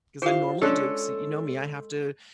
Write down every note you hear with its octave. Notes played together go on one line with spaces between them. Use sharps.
E4 F4 G4 C5 F5
G#3 C#4 D4 A4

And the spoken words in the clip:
Because I normally do, because you know me, I have to